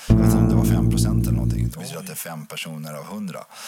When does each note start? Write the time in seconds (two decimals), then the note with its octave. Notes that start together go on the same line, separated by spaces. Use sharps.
0.10 A#1 A2